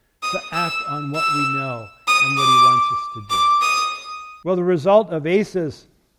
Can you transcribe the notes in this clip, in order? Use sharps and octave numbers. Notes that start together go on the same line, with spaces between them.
D#6
E6
E6
D#6
D6
D6
D#6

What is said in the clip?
to act on what we know and what he wants us to do. Well, the result of Asa's